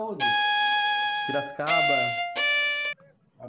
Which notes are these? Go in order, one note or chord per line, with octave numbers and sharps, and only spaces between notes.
G#5
F5
D5